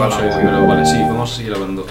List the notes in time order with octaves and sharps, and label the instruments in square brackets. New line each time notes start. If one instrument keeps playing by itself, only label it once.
[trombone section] D#2 [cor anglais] G5